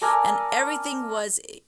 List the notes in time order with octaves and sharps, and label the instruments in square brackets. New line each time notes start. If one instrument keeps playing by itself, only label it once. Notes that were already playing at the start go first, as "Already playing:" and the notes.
[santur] A4 A#4 D5 G#5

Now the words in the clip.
and everything was